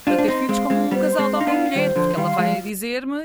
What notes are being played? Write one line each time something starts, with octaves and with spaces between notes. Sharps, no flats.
D4 F4 C5
D4
C4 D#4 C6
G#3 C4 F5
G#3 C4 F4
G3 B3 C5
C6
G#3 C4
F5
D#4
B3 D4
F4
D#3 G3 C5
D3 F3 C6
D#3 G3 F5
F3 G#3 F4